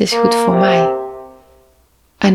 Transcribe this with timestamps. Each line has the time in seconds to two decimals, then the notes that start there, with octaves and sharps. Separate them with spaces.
0.12 A#3
0.50 C3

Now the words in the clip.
is goed voor mij. En